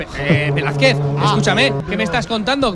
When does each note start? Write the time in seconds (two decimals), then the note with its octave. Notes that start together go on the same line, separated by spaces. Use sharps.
0.18 C#3
0.26 D3
0.32 C#3
0.40 D3
0.47 C#3
0.54 D3
0.60 C#3
0.68 D3
0.75 C#3
0.82 D3
0.89 C#3
0.97 D3
1.03 C#3
1.11 D3
1.18 C#3
1.25 D3
1.31 C#3
1.39 D3
1.46 C#3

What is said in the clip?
Eh, Velázquez, escúchame, ¿qué me estás contando?